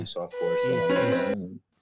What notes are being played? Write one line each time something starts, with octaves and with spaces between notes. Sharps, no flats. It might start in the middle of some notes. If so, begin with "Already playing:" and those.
B4
C#4
C4
C4